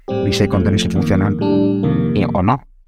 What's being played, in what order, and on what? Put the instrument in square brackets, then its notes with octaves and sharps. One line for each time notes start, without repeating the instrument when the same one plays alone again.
[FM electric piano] A2 G3 C4 G4
A1 A2 F3 A3
F2 D#3 A#3
A2 G3 D4
F2 C3 D#3 A#3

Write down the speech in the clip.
de si hay contenidos que funcionan o no.